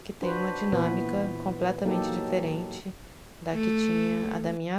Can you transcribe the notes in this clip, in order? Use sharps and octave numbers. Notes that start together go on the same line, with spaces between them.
D4 F#4 B4 C5
A#2 E3 B3 B4
F#3 A#3 D#4 G4 A4
A3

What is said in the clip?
que tem uma dinâmica completamente diferente da que tinha a da minha